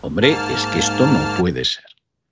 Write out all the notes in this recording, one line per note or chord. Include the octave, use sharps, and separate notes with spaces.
G#2 A#3 A5 F6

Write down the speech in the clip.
Hombre, es que esto no puede ser.